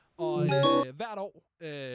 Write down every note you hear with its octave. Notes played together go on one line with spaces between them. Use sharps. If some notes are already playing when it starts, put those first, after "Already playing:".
F4
D3 F3
C#3 G4 C#5 G#5 F6
C4 D4 E4 B4 C#6